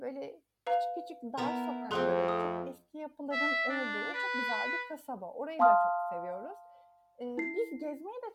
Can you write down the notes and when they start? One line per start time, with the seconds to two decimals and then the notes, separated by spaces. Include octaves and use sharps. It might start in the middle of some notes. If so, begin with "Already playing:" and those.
0.67 B4 F5 A#5
1.37 B3 E4 A#4
1.91 F2 A3 B3 C4 G#4 C6 F#6
2.29 D#6
3.32 E5
3.68 D4
4.14 B4
5.59 F5 A5 C6 D#6 F6
7.38 E4 C7